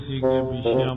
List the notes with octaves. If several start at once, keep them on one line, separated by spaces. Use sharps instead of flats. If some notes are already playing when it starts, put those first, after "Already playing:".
C3
A#2
C3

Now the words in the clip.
ਸੀ ਕਿ ਵਿਸ਼ਿਆਂ